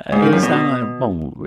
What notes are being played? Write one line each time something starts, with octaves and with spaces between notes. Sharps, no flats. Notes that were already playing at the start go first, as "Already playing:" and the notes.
G#2
D#3
F#2
B2
B2